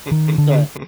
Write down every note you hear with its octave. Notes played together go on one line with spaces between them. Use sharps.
D#3
D3